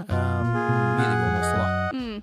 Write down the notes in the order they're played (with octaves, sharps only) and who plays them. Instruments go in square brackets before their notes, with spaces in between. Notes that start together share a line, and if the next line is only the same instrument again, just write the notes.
[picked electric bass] F#2 [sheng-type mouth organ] F4
[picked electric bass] A#2
[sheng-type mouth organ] G#4
[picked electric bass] B2
[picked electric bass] A#2 [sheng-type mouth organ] F#5
[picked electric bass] F2
[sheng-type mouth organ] D#5
[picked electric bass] F#2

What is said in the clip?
Eh, videregående også, da. Mm.